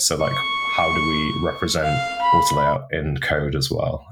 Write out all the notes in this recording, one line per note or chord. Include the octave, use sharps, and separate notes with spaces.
C#6
F5
B5